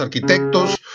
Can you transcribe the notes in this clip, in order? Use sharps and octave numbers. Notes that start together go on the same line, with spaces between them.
C#3
G3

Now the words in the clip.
arquitectos,